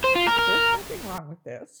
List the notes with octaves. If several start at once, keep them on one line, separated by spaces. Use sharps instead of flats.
C5
F4
A#4
A#4